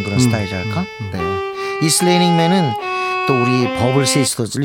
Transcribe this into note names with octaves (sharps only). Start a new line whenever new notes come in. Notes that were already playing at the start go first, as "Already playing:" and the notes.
Already playing: A4
G4
G4
G#4
F#4
C4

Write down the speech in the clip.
음, 그런 스타일이랄까. 네. It's Raining Men은 또 우리 버블 시스터즈를